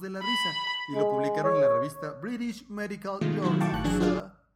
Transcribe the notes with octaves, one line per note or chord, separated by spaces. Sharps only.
B5
G#3
C#5
B2 D#3 G#3 A3 F4
D#3 F#3 E4 F#4
F5 G5 A5 C#6 D6
G1 A2 F#6
E3 F#3 D4 G#4
F4 F#4 G#4 D5 F5